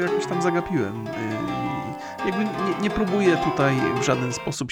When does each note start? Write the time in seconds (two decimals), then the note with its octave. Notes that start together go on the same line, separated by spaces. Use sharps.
0.01 A4
0.06 A3 F#4 G#4
0.23 C#3
0.32 F4 G4
0.42 F#3
0.60 F#2
0.77 A3
0.95 C#3
1.06 E4
1.12 F#3 D#4 F4
1.30 F#2 D4 E4
1.47 A3 C4 D4
1.66 C#3
1.83 F#3
2.01 F#2
2.18 G#3 A#3 C4
2.32 C3 A#3
2.46 A3
2.53 F3 A#3
2.71 E2 A3
2.83 A3
2.90 G#3 A#3
3.07 C3 A3 B3
3.25 F3 A#3 C4
3.36 F4
3.42 E2 E4 F#4
3.60 G#3 F4 G4
3.73 G#4
3.78 C3 F4 G4
3.96 F3 F#4 G#4
4.13 E2 A#4 C5
4.30 A3 A#4 C5